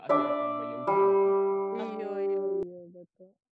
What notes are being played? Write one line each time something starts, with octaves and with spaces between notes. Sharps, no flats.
D4 D5 E5
G3